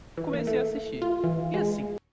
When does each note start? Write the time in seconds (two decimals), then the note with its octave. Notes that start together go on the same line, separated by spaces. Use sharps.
0.17 E3
0.33 A#3
0.47 A3
1.02 F4
1.24 E3
1.54 G#3